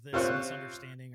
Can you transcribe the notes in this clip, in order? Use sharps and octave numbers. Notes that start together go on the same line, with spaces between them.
C3 F4 C5 C#5 F#6